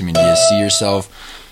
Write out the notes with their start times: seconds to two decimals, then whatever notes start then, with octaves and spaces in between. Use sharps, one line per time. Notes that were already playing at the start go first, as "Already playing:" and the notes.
0.15 E5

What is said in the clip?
I mean, do you see yourself?